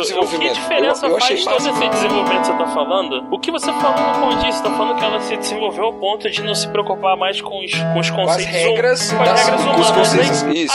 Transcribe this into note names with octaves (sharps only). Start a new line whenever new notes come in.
B3 D4
C4 E4
B3 D4
A3 C4
G#3 B3
B3 D4
C4 E4
B3 D4
C4 E4
B3 D4
B3 D4
C4 E4
B3 D4
G#3 B3
E3 G#3
E3
G#3
F3 A3
F3 A3
G#3 B3
F3 A3
F3 A3
E3 G#3
D3 F3
D3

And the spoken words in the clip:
O que desenvolvimento. diferença Eu- eu faz todo esse desenvolvimento que você tá falando? O que você falou não condiz. Você tá falando que ela se desenvolveu ao ponto de não se preocupar mais com os, com os conceitos regras com as das- regras com os humanas. conceitos, aí, isso.